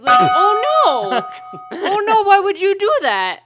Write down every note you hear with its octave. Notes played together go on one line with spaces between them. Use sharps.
F#5 D#6 F#6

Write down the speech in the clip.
like, "Oh no. oh no, why would you do that?